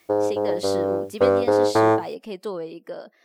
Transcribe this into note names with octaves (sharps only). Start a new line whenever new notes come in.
G#2
G#2
G2
G2
G#2
A2